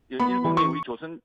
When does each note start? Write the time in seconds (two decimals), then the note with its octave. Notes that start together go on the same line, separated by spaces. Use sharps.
0.20 B3 B5
0.44 E3
0.57 C#6